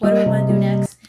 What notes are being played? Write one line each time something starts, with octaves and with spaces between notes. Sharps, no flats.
G3 D#5
C3
G3